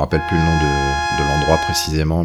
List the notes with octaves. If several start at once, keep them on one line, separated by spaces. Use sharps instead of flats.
F4 G#5